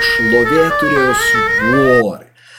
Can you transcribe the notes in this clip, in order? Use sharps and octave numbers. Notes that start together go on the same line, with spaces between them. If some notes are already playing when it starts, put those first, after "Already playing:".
Already playing: A#4
A4
G#4
D5
C#5
G4
G#4
A#4
A4
A#4
C5
D5
D#5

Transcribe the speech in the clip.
šlovė turėjo svorį.